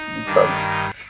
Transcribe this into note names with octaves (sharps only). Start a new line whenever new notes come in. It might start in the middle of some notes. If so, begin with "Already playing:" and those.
Already playing: D#4
G2 D#3 D4
D#4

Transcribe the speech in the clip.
Nu, Tādu,